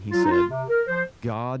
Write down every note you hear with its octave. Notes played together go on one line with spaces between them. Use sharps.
F#3 F4
D#4
F4
C3
A#4
F3 C5